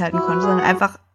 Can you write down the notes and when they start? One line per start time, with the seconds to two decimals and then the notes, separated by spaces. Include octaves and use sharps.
0.13 E4 F#4
0.27 B4
0.42 G#4
0.58 F#5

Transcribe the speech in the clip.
halten konnte, sondern einfach,